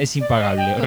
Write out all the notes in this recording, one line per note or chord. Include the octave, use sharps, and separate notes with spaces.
D5
D#5
G5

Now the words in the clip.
es impagable. Total.